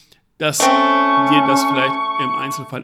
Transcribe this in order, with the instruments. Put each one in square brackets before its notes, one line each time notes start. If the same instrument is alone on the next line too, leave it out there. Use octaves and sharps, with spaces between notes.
[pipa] A3 C4 [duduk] C#4 [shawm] C#6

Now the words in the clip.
dass dir das vielleicht im Einzelfall